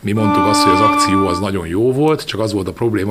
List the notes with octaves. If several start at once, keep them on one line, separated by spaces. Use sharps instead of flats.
D4 D6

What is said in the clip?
Mi mondtuk azt, hogy az akció az nagyon jó volt, csak az volt a probléma,